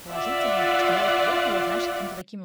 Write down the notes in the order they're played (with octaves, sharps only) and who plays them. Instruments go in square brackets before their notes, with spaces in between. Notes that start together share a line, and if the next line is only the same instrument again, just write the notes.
[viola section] F4 D5 E5 F#5